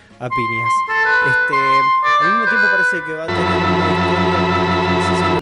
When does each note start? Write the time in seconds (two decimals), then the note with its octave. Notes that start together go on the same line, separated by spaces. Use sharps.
0.31 C6
0.65 C6
0.89 A4
1.06 B4
1.53 C6
2.04 D5
2.22 C5
2.47 B4
3.28 F#2 F3 A4 E5 B5